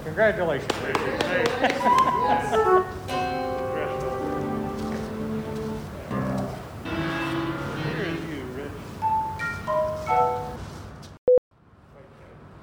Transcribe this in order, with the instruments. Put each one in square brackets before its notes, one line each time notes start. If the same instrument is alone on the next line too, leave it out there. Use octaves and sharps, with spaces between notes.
[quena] B5
C6
B5
G#5
G#5
A4
F#4
[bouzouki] C4 F#4 C5 [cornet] G4
[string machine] D3 A3 [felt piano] B3 D4
[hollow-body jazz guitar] C2
[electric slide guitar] E2 G2 D#3 [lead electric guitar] E4
[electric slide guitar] C#3 F3
[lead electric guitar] D#3
E3
[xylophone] A5
F6 A#6 D7
D#5 B5 C6
B4 E5 F#5 A5 E6 C#7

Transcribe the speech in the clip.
Congratulations. Congratulations. Yes. The threshold. So here is you, Rich. Okay.